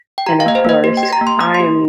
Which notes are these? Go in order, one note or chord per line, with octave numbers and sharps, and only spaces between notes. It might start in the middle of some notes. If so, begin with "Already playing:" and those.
G5
G4 A#5
F5
A#3 D#5
C5
A#3 D#5
G4
G5
G4
A#5
A#3
C6
A#3 D#6
C6
G4